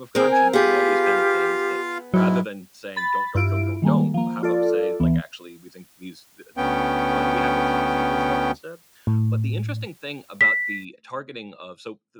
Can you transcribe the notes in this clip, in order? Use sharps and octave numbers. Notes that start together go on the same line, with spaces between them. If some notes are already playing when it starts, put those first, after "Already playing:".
C4 G#4 A#4
G#5
B3 F4 G4 G#4 F5
G#2 F#3 G#3 E4
B5 A6
G2 E4 F4 D7
D#3 G3 G#3 A#3
F3 A#3
F4 A4 D5
D2 E3 B3
D2 B3 C#4 G5
A2
B6